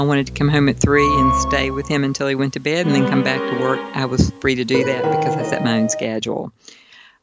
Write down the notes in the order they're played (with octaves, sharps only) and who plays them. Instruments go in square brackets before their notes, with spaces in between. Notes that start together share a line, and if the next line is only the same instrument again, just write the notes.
[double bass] B1
[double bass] C#2 C3 [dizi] C#6
[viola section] G3 G#3 B3
C#4 G4 A#4 C6
[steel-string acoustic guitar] B4
D#3
D#5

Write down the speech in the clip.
wanted to come home at three and stay with him until he went to bed and then come back to work, I was free to do that because I set my own schedule.